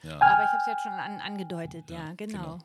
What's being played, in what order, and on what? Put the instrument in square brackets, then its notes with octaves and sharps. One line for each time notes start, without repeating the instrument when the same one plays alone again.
[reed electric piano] G5 G#5 F6